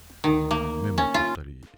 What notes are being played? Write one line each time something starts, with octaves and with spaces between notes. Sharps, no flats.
D#3
A#3
C#4
F4